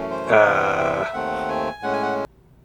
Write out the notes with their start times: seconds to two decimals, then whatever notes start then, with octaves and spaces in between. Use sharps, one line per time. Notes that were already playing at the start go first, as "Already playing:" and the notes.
Already playing: F#2 E3 A3 C#4
0.10 C5
0.27 C#5
0.44 E2 C3 E3 C4 F#5
0.80 E5
1.13 D#2 D#3 A3 C4 F#5
1.49 G#5
1.82 A2 G#3 C#4 F#5
1.93 G#5
2.03 F#5